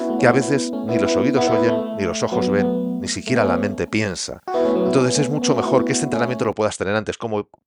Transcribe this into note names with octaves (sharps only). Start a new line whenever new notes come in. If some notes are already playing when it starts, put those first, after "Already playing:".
Already playing: B3 C#4 E4 F#4
A3
C#4
B3 E4
B3 E4
A3 C#4
B3 E4
B3 E4
B3 E4
B3 E4
A3
F#3 B3
F#3
B3
A3
A3
B3
A3 C#4
F#4
B3 E4
A3 C#4
F#3 B3
E4
C#4
B3
A3 C#4
B3
A3 C#4
F#4
B3 E4
A3 C#4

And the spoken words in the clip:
que a veces ni los oídos oyen, ni los ojos ven, ni siquiera la mente piensa. Entonces es mucho mejor que este entrenamiento lo puedas tener antes, como,